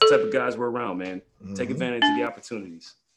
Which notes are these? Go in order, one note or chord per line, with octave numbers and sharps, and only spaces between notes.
A4
D4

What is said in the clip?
the type of guys we're around, man. Mm-hmm. Take advantage of the opportunities.